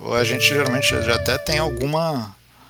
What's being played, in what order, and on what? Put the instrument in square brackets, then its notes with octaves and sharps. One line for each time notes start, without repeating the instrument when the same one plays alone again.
[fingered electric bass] A2 C#3 [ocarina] A4 [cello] D5
[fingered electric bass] E2 G2 C3 [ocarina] E5
[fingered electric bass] C2 B2 [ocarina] F4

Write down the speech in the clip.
a gente geralmente já até tem alguma